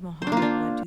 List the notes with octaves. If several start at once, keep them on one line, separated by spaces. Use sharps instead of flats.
C5
D4
A#3
F4
D4